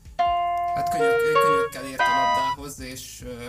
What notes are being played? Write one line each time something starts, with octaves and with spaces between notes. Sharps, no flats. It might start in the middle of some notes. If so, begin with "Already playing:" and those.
F4
A#4
C#5
F4 D#5 G5 B5